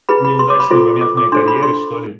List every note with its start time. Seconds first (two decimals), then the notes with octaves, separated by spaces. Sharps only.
0.09 E4 G#4 B4 B5
0.25 B5
0.39 C6
0.50 D6
0.60 B5
0.70 F4 A4 C5 C6
1.01 D6
1.17 D6
1.32 D4 A4 C5 C6
1.48 B5
1.63 C6